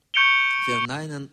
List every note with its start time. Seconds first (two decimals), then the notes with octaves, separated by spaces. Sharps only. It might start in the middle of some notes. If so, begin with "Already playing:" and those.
0.14 C#6 G6 C#7 D7 F7 G7